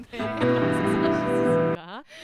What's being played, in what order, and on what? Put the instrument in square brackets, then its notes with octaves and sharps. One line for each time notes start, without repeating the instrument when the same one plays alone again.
[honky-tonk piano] A2 [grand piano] E4
[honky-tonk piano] B2 [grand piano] B3
[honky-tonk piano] G2 [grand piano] E3
[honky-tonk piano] A2 [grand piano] G3
[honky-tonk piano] G2 [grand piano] E4
[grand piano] B3
[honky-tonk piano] A2 [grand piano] E3